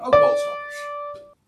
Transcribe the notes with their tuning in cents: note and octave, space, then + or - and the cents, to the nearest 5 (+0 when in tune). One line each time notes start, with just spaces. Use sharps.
D5 -15